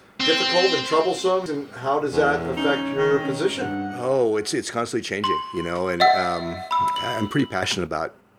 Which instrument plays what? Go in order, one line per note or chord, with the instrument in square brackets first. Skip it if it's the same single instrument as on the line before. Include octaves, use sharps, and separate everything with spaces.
[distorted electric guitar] C4
[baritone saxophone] E2
[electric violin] C#4 [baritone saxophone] D#4
[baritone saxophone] D#3
[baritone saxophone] G2 [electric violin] F#5
[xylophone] C6
D#5 E5 F#5 E6
B5 E6
F#7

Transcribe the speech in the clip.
difficult and troublesome. And how does that affect your position? Oh, it's it's constantly changing, you know, and um, I'm pretty passionate about